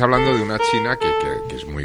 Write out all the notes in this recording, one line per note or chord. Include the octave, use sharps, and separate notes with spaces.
A4
A#4
A4